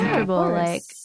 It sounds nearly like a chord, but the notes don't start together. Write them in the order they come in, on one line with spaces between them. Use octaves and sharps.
A2 D3 A3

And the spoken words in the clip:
comfortable like